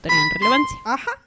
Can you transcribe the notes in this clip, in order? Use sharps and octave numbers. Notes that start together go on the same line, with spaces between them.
B5
C6